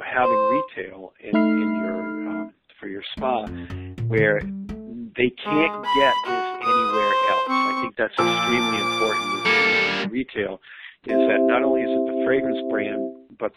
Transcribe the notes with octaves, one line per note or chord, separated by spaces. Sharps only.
C5
A3 D#4 E5 B5 F6 C7
A3
F2
F#2
A#2
D#3
G3
A3
G#3
B5
F#4
B4 D#6
C5
C4 C#6
A#2 F3 D6 E6
G3 A#3 A4
C4 E4 G4 C5 E5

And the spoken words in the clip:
having retail in, in your, um, for your spa where they can't get this anywhere else. I think that's extremely important is in the, in the retail is that not only is it the fragrance brand, but